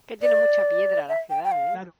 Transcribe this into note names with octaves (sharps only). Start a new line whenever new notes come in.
D5
E5
G5
G5
F5